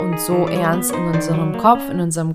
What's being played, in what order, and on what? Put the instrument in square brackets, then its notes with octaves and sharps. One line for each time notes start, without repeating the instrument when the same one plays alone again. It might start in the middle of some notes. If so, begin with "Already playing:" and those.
Already playing: [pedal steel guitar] D#4 [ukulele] A#4
[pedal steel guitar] G#4
E3
[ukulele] D5
[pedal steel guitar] G3 [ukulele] C#5
[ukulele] C5
[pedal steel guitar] B3 [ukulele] B4
[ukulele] C#5
[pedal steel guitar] D#4 [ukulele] C5
[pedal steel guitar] D#3 [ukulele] C5 D5
[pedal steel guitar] F#3
A#3
C#4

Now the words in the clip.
und so ernst in unserem Kopf, in unserem